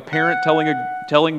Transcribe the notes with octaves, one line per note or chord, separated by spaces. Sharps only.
F#5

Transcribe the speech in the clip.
parent telling, a, telling